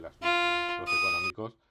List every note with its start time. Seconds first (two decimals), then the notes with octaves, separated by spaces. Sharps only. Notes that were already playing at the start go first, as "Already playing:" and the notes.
0.22 F4
0.87 D#6